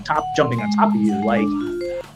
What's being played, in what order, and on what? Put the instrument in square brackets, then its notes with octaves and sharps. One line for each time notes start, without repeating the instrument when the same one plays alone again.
[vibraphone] F#5
C6
G#3
G#3
F#5
G#3
D4
F4
C5